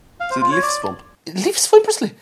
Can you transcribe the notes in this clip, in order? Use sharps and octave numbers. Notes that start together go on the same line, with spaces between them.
F5
C5
F4
C#5
D5